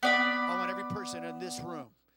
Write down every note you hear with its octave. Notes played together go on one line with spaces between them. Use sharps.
B3 D5 B5